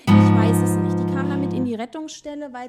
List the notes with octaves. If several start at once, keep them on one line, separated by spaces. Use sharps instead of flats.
G#2 F3 B3